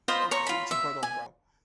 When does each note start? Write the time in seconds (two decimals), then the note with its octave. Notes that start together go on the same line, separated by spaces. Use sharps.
0.08 F4 C5 D#5 B5
0.31 C#5 A#5 C#6
0.47 F4 B5
0.71 E5
1.03 G#5